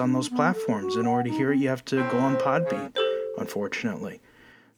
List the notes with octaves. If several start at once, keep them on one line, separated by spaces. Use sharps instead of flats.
D4
B3
A4
F#4
F#5
D#4
C4
A2 C4
C5
C#3
G4 A4 C5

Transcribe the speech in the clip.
on those platforms. In order to hear it, you have to go on Podbean, unfortunately.